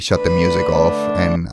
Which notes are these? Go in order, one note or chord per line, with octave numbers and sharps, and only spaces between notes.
D3 A3 D4 B4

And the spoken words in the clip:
shut the music off and